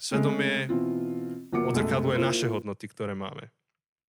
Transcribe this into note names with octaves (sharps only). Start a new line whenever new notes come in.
C#3 G#3 A3 C4
B2 E3 C4 F4
G1 F#3 A#3 F4 D6 C#7
B1 F#2 G#3 A3
A#3 E4 F4 C5